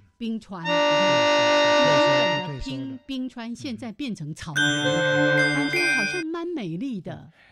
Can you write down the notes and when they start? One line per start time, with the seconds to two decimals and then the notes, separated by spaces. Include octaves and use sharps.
0.66 D4 A#5
4.56 D3 F#6 G6 G7
4.85 C5
5.38 G6 C7
5.73 G5 C7 D#7